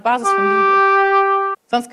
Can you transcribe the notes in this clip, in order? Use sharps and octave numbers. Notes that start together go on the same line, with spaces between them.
G4